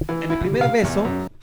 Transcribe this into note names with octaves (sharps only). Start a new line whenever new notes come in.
E3
E4
G3
F5
E2
F#2